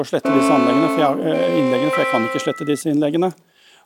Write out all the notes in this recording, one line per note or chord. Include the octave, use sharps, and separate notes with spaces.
A3 C#4 C5
C4
E6 B6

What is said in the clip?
og slette disse anleggene, for jeg, eh, innleggene, for jeg kan ikke slette disse innleggene.